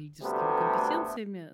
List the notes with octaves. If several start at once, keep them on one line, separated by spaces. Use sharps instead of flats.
D2 C3 G3 A3 B3